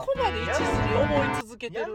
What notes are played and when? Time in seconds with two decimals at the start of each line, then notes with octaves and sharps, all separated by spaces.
0.15 E2 E3 E4
0.58 F#2 D3 D4
0.73 A2
0.87 G2
1.01 A2 D3 D4
1.17 C3